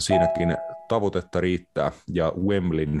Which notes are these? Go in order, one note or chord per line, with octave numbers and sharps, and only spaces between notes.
E5 G#5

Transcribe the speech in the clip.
siinäkin tavoitetta riittää, ja Wembleyn